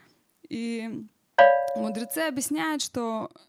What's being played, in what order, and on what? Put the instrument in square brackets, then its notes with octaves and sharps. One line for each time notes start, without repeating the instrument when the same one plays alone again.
[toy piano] C#5 D5 F5 B5